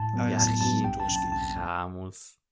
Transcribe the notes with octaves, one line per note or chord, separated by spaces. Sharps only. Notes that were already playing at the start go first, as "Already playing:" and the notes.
Already playing: A2 A5
F#3 B3
A2 A5
F#3 B3 A5
B1 G5
A5
B2 F#3 C#4
A5
B1 A5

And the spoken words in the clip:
Aber ja, so Remus. durchgehen. Ramus.